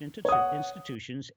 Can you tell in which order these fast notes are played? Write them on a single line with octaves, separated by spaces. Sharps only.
C#5 D#6 F#5